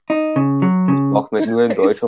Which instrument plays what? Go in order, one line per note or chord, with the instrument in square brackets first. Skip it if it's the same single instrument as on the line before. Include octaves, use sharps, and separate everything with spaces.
[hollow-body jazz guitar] D#4
C#3
F#3
C#3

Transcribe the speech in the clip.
Das braucht man nur in Deutsch so.